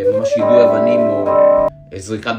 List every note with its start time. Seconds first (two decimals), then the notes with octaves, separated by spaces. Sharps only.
0.04 B4
0.12 C5
0.21 C#5
0.30 D5
0.39 D3 G3 C4 D#5
0.68 E5
0.96 E5
1.25 D3 G3 C4 D#5